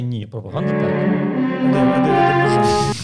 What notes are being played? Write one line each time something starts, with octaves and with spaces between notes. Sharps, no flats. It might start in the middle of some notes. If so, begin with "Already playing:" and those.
D3 F#3 G#3
F#3 C4
G3
F4 G4
G#3 G#4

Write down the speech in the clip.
ні, пропаганда так. А де, а де, де межа між